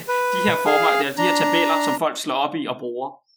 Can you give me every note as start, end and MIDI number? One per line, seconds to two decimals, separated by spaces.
0.08 0.64 71
0.66 1.01 68
0.66 1.01 77
1.18 1.95 62
1.18 1.95 82